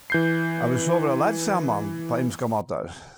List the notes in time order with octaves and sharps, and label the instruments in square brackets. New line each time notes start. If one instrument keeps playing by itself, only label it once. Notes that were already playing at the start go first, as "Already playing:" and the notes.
[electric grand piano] E3 G6 C7